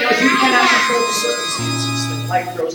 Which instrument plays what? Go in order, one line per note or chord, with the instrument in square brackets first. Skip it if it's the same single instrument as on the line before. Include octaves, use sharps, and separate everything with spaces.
[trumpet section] E4 D#6 [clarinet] C6
[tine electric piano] A#2 [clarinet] C#4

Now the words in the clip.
know is you cannot control the circumstances that life throws